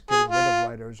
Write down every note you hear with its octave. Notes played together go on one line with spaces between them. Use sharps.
G#4
F4